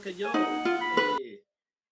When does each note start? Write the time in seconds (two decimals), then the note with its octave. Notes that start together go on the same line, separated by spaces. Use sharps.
0.24 G#5
0.34 D#4 F#5
0.65 F4
0.81 B5
0.97 B4